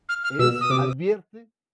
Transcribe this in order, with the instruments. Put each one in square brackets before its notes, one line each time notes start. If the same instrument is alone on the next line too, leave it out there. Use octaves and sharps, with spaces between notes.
[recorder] F6
F6
[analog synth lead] B2 [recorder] E6
[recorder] D#6
[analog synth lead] C3 [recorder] D6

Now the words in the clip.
es advierte